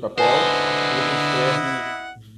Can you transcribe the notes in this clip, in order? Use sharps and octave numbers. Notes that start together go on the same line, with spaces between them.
D3 E4 B4 C5 D#5 F#5 G#5 A5